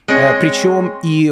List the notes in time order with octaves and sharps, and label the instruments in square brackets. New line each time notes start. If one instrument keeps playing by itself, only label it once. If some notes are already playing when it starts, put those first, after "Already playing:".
[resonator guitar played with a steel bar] G#3 C4 C#5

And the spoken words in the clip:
э, причем и